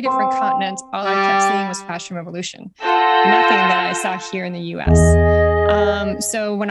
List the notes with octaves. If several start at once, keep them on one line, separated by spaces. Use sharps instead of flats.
C4
G3
F4 A4 F#5 E6 G6 A#6
E2 G#4 D#5